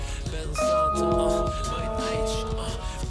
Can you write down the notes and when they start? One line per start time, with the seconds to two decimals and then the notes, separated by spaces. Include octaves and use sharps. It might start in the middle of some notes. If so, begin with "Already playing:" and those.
0.55 D#5 D#6
0.92 E3 G#3 F4
1.61 A3